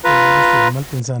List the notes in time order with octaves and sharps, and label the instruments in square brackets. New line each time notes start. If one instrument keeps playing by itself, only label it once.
[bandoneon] F4 B4 A#5